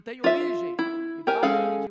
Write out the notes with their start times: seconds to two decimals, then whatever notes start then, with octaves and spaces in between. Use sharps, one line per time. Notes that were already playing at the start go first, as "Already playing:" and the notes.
0.24 F4 E5
0.79 E4
1.27 G4 A#4 G#5
1.43 G#3 C#4 G#4 A4 F5